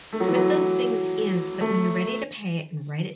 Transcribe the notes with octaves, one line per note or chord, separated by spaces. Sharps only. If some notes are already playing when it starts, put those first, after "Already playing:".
A3
F#3
E3
F#3
A3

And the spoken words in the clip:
put those things in so that when you're ready to pay it and write it